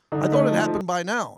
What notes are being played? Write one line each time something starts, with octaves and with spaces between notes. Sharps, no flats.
D3 D#4
A3
F3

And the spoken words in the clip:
I thought it happened by now.